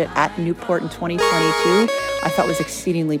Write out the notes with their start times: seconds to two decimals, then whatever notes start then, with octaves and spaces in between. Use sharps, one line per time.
1.18 G#4 A#4 C#6
1.88 C#5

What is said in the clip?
it at Newport in 2022, I thought was exceedingly